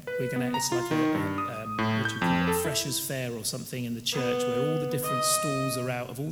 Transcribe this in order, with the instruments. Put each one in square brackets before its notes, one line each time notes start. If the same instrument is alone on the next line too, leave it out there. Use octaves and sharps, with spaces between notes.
[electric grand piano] B4
B3
A#5
F4
D#3
G2
D#6
A2
G6
F2
A4
E4
[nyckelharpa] B3
D#5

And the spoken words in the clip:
we're going to, it's like a, a um, what do you call it, a freshers' fair or something in the church, where all the different stalls are out of all